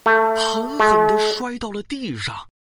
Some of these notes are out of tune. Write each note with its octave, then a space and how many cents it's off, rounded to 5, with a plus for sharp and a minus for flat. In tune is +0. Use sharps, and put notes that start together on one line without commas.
A3 +20
A3 -45